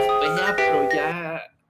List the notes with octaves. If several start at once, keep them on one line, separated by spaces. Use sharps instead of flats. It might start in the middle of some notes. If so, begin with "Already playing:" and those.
Already playing: G#4 C5 E5 G5
D#6
F6
F#6
A#6
G4 B4 E5 G5 B6
A#6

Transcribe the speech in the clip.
fea, pero ya